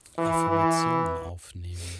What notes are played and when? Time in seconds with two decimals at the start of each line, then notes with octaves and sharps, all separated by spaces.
0.18 E3
0.50 E3